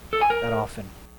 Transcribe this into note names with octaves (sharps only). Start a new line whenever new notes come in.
A4
G#5
A#4